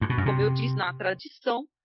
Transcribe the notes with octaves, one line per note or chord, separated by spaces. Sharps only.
G2
B2
F#2
C3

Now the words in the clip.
como eu disse, na tradição,